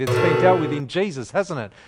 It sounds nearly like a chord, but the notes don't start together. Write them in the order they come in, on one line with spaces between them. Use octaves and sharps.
B2 D3 D#3